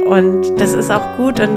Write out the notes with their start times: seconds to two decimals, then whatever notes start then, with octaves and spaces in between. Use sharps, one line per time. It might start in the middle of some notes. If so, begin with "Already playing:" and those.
Already playing: F#4
0.17 F#2
0.57 C#3 E3 A3
0.95 F#2 G4
1.35 C#3 E3 A3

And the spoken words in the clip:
und das ist auch gut und